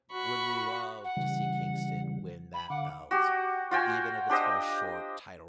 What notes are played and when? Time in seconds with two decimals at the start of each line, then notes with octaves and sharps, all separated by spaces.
0.13 F#4 B5 C#6
1.04 F#5
1.17 C#3 E3 G3
2.54 B5
2.70 D3 F5 F#5 D6
3.11 F#4 G4
3.71 F4 F#4 G5 G#5
4.29 D4 G4 C5 D#5